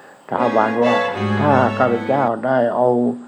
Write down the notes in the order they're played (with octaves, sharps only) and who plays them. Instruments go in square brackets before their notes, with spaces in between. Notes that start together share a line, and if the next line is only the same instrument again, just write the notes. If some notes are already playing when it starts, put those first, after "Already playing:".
[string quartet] A#3 B3 C#4 D#4 F4 G#4
A4 B4 C#5 F5 A5 B5
G#2 G3 A3 D4 F#4 G#4
A4 C#5 E5
A3 B3 E4 A4 F#5